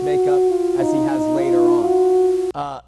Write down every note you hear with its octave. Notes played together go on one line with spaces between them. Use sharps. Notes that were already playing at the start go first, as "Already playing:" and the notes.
Already playing: F#4
F4
D#4
D#4
F4
F#4